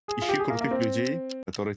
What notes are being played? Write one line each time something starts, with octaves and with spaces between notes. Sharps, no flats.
G#4
F4
G4
G#4
A#3
A#3
C4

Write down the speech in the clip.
Ищи крутых людей, которые